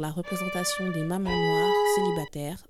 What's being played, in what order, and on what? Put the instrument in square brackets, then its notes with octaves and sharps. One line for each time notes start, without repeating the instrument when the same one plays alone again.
[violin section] D5
[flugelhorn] G#4 [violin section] B5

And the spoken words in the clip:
la représentation des mamans noires célibataires